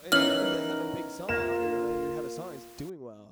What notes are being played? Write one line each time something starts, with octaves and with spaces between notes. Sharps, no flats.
E3 B3 C#4 D#4 A#4 F6 F#7
A#3 F4 E7